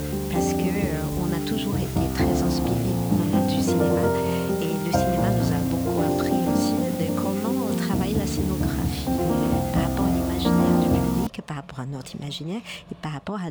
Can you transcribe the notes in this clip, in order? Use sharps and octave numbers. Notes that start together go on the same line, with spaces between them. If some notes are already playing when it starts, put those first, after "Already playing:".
Already playing: D2 C5
G3
F2 D4 G4
F3
D2
D3
G3
C3
C2
C2
D2 C4 F4
F3
A#2
F3
G2
G2 C4
F2
F4 A#4
F2 A#4 D5
F4 A#4
C3 A#4 D5
F3
G3
G3
C2 C5 F5
A#2
F2
F2
F2 F4 A#4
D4 G4
C3 C4 F4
C4
F3 C4
A#3 D4
G2
C4
F3 C4
C4
G2
A#3 D4
G3 C4
G3 C4
F3 A#3
C2
D2
D2
C2
C2
F2 C4
C4 F4
F3 A#3 D4
C2 C4
C2
F2
F2
F3 A#3 D4
C4 F4
F3
C4
C2 A#3
A#3